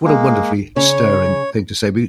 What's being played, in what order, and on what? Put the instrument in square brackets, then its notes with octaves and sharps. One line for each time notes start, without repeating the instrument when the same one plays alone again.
[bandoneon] G#3 A#3
[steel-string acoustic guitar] C#3 C#4 [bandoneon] C#5